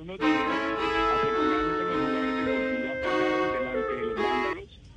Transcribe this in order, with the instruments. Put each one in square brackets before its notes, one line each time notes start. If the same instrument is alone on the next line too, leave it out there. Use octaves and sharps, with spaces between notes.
[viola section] C4 D#4 [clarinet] A4
[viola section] C#4 E4
E4 G#4
D#4 F#4
C4 D#4
[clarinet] C5
[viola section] D#4 F#4
[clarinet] C5
A4
G#4
A4
[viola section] E4 G#4 [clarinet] F#4